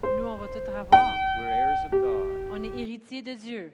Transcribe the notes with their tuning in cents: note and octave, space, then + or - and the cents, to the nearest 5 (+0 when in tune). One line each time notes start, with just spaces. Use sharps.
C5 -5
G5 -40
G4 -25